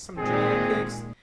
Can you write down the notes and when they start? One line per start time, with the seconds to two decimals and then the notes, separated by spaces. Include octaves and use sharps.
0.17 A#2 D#3 G#3 C4 G#4